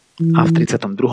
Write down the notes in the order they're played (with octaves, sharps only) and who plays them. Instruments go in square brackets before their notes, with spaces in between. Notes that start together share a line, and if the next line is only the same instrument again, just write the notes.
[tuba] E3